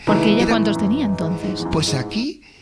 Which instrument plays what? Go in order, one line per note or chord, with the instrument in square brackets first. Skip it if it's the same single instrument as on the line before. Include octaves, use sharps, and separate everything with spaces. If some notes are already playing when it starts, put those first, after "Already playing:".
[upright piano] C#3 [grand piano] E3 A3 D#4
[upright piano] B2
A2
F#2
F#2
G#2
G#2
E2
F#2
G#2